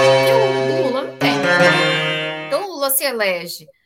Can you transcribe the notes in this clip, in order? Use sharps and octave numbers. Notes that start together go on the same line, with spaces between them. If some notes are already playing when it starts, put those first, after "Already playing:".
Already playing: C3
C#3
F3
F3
D#3